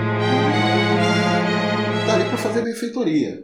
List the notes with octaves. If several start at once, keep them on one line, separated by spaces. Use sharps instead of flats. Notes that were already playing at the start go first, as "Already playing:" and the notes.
Already playing: A2 F3 G#3
G5
F#5
F5
D#5
E5